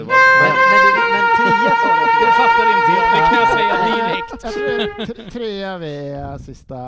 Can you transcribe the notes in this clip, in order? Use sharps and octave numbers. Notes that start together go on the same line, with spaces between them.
C5
C5
A#4
G#4